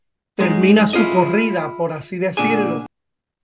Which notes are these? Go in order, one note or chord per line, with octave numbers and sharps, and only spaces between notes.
F#2 G#3 D#4
E4 F4 G#4 D#5
D2 A#2 D4 G#4 G#5